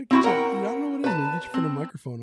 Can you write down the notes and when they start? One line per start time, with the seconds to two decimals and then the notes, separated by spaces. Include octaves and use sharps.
0.11 C4 E4 F#4
0.24 A#4 F#5 G5
1.04 B4 A5
1.54 C4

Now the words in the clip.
to get you out. You know, I don't know what it is, man. You get your in front of a microphone,